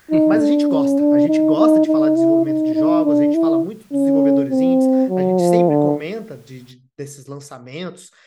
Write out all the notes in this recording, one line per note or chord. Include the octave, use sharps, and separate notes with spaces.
D#4
D4
C#4
D4
D#4
D#4
D#4
E4
D#4
D#4
D4
E4
C#4
C4
F#3
F3
D3